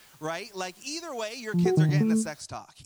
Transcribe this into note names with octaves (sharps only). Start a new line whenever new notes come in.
F3
F#4
D#3
D3
A3